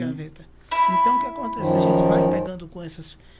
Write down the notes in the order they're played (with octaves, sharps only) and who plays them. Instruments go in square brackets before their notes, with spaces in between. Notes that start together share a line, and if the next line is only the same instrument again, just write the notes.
[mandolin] E4
[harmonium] F#2 D#3 F3